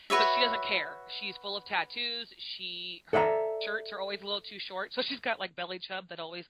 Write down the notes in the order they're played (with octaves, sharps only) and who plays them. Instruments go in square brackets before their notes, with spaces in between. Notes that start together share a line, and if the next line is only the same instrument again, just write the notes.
[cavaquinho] F#4 B4 C#5 E5
[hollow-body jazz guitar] A4 D5 E5 F5 A#5